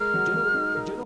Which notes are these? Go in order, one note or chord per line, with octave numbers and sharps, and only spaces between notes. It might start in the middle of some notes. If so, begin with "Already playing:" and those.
Already playing: G#3 A#4 F6
F#3
F#3
D#4
A#4